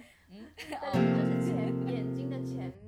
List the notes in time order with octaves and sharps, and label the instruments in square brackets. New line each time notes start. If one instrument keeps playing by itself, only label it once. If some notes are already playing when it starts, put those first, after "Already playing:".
[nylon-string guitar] C3 F3 A3 A#3